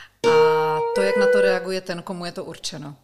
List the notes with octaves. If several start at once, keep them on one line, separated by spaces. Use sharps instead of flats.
A#4
B4